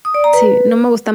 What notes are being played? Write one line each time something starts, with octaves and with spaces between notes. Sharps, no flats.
D#6
D5
A#5
B4